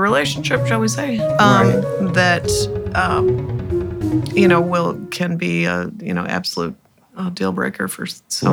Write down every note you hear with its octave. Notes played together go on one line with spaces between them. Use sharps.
C#3
C#3
D#3
C#3
B2 C#5
D#3 D#5
C#3
C#3
C#3
B2 A#4
C#3 B4
C#5
C#3
B2
G#2
A#2
G#2
F#2 G#4
G#2
F#2
F#2
F2
F#2 F#4
G#2
B2
C#3
A#2
F#2
F2 F4
F#2
F#2
G#2 D#4
B2
C#3
F4
C#3